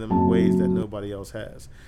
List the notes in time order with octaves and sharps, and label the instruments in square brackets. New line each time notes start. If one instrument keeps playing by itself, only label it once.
[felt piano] F#1 F#2 F#3 C4 A5